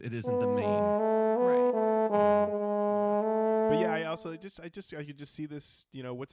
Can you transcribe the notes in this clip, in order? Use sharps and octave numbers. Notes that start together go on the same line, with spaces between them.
B3
G#3
A3
B3
A3
G#3
G#3
A3